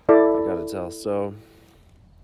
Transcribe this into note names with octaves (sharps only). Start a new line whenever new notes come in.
E4 A4 D5